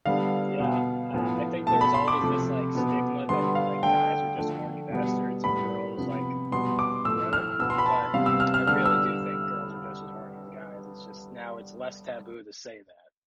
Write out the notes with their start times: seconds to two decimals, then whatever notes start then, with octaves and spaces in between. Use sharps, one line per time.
0.06 D3 G3 B3 F5
0.60 B2 B3
1.14 A2 F3 B3
1.67 B2 A3 A5
1.81 B5
1.94 C6
2.08 D6
2.21 C3 F3 A3
2.75 B2 B3
3.29 D3 G3 B3 C6
3.55 F5
3.82 D3 A3 G5
4.37 D3 F3 A3
4.90 B2 G3 B3
5.44 A2 G3 B3 B5
5.97 C3 F3 B3
6.51 B2 G3 B3 C6
6.79 D6
7.05 A2 F3 A3 E6
7.33 F6
7.59 B2 B3 E6
7.70 C6
7.78 B5
7.86 A5
8.14 C3 G3 B3 F5
8.26 E6
8.40 F6
8.54 F6
8.67 D3 G3 B3 F6
8.86 E6